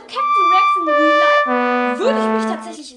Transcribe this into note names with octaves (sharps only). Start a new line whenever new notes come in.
D6
D5
B3
A3